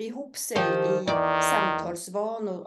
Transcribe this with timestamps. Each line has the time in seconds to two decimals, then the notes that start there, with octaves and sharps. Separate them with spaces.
0.55 D#3 F3 G4
1.07 E2 D#3 D5